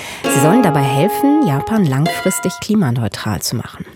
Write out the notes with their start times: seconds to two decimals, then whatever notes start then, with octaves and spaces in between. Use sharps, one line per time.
0.24 A#3 C#4 G#4
2.06 F5 B5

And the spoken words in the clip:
Sie sollen dabei helfen, Japan langfristig klimaneutral zu machen.